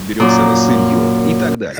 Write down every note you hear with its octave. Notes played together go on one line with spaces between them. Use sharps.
F#2 A#2